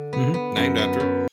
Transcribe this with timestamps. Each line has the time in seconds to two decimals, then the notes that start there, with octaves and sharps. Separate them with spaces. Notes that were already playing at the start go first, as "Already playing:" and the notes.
Already playing: D3
0.13 B3
0.34 B3
0.56 F#2
0.78 B3
1.00 F#2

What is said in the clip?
mm-hmm. named after